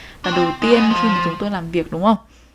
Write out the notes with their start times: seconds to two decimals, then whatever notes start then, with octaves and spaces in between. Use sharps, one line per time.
0.24 D4
0.33 C4
0.62 G#3
0.71 B3
0.81 G#3
0.90 F3